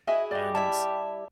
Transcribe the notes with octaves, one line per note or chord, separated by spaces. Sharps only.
E4 F#4 G#4 D#5 E5 G#5
G4 D5 D#5
G3 E4 E5 A5